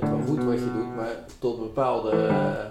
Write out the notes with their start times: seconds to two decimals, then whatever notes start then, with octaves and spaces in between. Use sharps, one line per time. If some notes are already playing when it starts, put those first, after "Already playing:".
0.02 A2 D3
0.20 B2
0.37 B2
2.12 E3 A3
2.30 D3 G3